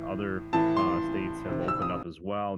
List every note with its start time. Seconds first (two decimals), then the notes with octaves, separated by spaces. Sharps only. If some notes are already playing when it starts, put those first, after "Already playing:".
Already playing: A2 E3
0.53 A2 E3 A5
0.77 C6
1.48 C3 D#3
1.68 E6
1.82 D#6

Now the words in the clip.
Other uh, states have opened up as well.